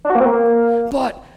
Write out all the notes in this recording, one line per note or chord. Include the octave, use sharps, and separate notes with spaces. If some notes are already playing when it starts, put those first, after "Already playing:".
D4
F#4
A#3
C4
A#3